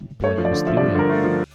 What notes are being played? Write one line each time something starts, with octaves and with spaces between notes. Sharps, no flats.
A3 C#5
F3
D5
D3
F3 E5
D5
G2
D3 A#4
A3 F4
F3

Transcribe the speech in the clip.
плане быстрее.